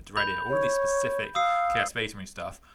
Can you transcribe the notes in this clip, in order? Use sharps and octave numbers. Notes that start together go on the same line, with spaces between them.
B5 G6
C#5
F5 D#6 E6 C7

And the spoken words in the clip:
Dreadia, all of these specific Chaos Space Marine stuff